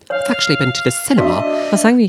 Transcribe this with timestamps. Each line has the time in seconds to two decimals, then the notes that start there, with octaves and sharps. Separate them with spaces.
0.10 C#5 F5
1.18 D4 F#4 D#5 E5